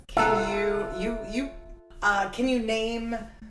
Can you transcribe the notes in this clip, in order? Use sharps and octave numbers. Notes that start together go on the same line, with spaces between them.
F4 A4 E5 A#5 E6 F#6